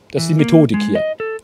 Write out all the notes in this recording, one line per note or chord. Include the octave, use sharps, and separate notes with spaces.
E3
A#3
G#3
D#5
A4